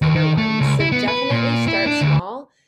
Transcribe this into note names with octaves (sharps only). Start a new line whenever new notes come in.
D#2
D#3
A3
C#2
E4
B3
B4
A#2
E4
D4
D2